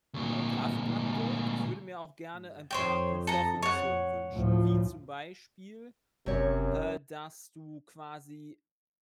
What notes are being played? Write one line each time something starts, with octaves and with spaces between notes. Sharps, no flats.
D2 A#2
F2 C5 C#5 G5
A4 A#5
C#5 F#5
D2 A2 F3
F#1 F#2 C3 C#5